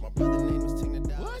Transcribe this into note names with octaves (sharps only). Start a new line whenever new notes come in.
D3 C#4 E4 D#5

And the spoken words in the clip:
My brother name is Ting the Dollar.